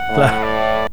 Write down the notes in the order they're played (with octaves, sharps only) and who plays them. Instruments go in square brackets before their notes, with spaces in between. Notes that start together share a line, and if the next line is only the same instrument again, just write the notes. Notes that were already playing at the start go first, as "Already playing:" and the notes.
Already playing: [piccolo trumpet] F#5
[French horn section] A2
[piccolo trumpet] D5